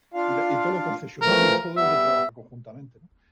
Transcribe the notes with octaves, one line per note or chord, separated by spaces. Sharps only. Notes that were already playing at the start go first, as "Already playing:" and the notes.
D4 F4 F5
E3 F3 A3 A#4
G3 B3 E5